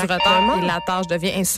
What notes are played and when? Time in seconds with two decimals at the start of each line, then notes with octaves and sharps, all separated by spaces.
0.18 D5 A#5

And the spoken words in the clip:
retard et la tâche devient